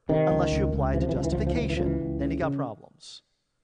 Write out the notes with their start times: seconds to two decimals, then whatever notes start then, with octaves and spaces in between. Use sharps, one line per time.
0.09 C3 D#3
0.31 C#2
0.52 C#2
0.73 C#2
0.93 C3 E3
1.02 F3
1.09 E3
1.15 C#2 F3
1.24 E3
1.32 F3
1.36 C#2 E3
1.47 F3
1.55 E3
1.58 C#2 F3
1.70 E3
1.77 C#2 F3
1.86 E3
2.00 C#2
2.21 C#3
2.42 C#3